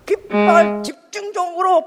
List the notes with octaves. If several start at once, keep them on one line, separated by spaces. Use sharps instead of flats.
G#3